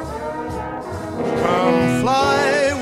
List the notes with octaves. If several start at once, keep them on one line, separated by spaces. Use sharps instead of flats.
E2 C3 E3 A#3
E3 B3
D#3 A#3 F#4 G#4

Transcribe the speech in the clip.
Come fly